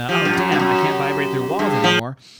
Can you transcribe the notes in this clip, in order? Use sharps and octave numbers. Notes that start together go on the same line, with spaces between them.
F3 G4
G2
F#2
F#4
G2
F#2
G4
G2 G#4
F3